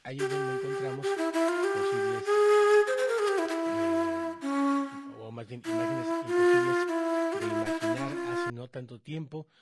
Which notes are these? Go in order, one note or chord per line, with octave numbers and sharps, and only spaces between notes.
G4
G4
G4
E4
E4
F4
G4
G#4
C5
C5
A#4
G#4
G4
E4
E4
C#4
E4
F4
E4
G4
F4
E4
E4
E4
C#4
F4